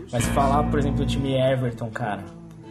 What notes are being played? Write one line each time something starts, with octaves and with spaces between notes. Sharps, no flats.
A#1 G#2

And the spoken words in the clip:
Mas falar, por exemplo, do time Everton, cara.